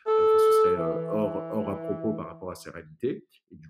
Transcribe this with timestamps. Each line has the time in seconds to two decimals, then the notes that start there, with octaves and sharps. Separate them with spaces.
0.07 A4
0.78 E3